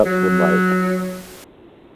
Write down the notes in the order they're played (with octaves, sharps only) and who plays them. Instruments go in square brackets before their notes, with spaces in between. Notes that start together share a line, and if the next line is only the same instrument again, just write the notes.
[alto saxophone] F#3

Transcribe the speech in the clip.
ups would like?